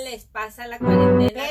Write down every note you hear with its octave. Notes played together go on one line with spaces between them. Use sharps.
G2 F#3 B3